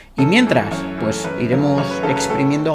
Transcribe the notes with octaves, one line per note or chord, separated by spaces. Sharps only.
F#2 A4
E3 A3
F#2 C#5
E3 A3
F#2 B4
C#3 F#3 A3
F#2 C#5
B4
C#3 F#3 A3 A4
B4
A2 A4